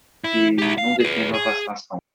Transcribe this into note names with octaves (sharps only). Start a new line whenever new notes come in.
E4
E4 G4
F5
G#4 B4
G#4